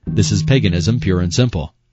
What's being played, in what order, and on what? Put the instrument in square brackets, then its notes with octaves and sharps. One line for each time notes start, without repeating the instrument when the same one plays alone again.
[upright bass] D#3